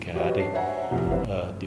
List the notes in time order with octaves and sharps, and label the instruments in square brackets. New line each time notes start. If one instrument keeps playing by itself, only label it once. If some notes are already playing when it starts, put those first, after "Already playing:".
[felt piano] F#4 G4 B4 C#5 D#5 G5
D4 C7
C5 C#5 E5 F#5 G#5 A#5
F1 C2 G2 F3
E3 G3 C4 B4 C5 E5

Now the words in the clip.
gerade äh, die